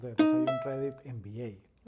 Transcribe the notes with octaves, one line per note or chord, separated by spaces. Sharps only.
D#4
E5